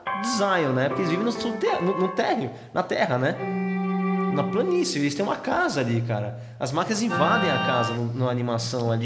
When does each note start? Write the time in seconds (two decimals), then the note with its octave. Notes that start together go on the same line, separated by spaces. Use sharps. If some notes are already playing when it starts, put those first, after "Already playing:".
0.07 C#5 G5 C6 C#6
0.90 C4 E4 G4 B4 C#5
1.35 G3 A3 A4
1.67 C5 C#5 A5
3.35 F#3 G4
7.11 G#2 F3 G5 A5 A#5 D6 F6